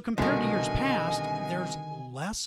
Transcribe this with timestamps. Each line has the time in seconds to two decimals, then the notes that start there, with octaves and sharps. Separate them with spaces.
0.18 C2 B2 D3 D#3 D#5 G#5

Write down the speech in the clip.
compared to years past, there's less